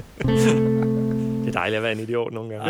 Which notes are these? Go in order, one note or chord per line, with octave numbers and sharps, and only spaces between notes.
C3 A3